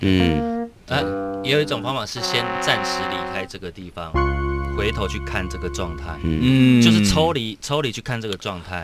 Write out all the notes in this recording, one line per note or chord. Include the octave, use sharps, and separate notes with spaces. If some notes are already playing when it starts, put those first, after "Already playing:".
A#3
G2
F#3 C4
C#2 F4 C6 C#6 F#6 C#7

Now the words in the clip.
嗯，啊，也有一种方法是先暂时离开这个地方，回头去看这个状态，嗯，嗯就是抽离抽离去看这个状态。